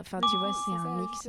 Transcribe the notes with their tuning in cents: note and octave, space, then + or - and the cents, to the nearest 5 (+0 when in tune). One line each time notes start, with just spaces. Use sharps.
G#5 +0 D6 +0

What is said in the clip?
Enfin, tu vois, c'est un mix.